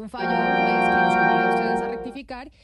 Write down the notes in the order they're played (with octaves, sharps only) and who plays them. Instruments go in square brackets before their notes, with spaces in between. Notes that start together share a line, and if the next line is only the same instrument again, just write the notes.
[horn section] F3 G3 A#3 F#4 A#4 G5